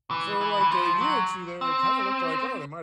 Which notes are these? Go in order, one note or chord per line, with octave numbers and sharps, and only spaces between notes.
E3
E3
E3
F3
F#3
C4